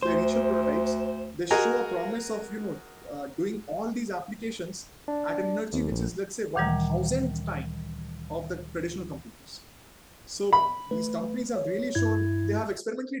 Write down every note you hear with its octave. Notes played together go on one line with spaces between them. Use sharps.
D2 C5
F#4 G#4 A#4 D#5 G#5 A#5
D4
D#2
A#1
D2 A#2 D#3 E3 G3 A#5
B5
A3 B4
C#5
G2 E4 G#6